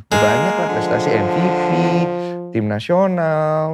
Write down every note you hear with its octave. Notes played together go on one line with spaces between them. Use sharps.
G#3 A#3
D3 F3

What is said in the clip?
Udah banyak lah prestasi MVP, tim nasional,